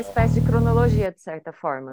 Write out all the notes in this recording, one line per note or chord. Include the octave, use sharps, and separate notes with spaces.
D#1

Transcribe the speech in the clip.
espécie de cronologia, de certa forma.